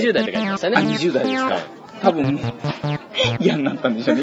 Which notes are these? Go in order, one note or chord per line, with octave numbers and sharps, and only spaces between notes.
A3
A3
G3
G3
A3
C4
A#3
C3
A#2
D3
D3
A#2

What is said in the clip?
20代って書いてましたね。あ、20代ですか。はい多分もう、嫌になったんでしょうね。